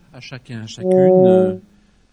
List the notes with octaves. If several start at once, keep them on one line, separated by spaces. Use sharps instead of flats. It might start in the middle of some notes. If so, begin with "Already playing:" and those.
F#3